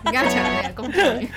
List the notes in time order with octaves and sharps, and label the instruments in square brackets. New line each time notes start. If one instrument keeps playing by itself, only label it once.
[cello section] F#3 B3 E4 A4 [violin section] C#5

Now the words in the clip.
你刚刚讲的那个工具，